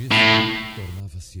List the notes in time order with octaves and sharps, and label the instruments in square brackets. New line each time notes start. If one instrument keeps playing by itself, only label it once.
[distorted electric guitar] A2